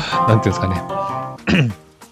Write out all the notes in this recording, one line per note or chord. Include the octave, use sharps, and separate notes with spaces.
F3 C4
C3
F3
C3
G3
C3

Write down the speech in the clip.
なんていうんですかね、